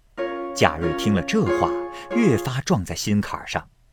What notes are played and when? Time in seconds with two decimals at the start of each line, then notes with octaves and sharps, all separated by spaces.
0.17 C#4 F4 A#4 C#5
0.82 C#4 F4 A#4 C#5
1.46 F4 G#4 C#5
2.11 F4 G#4 C#5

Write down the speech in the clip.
贾瑞听了这话，越发撞在心坎上，